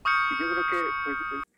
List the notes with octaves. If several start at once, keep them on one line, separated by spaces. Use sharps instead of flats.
C#6 D#6 F6 G6 C#7